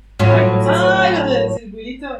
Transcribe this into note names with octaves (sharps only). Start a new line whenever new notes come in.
A2 F#3 F4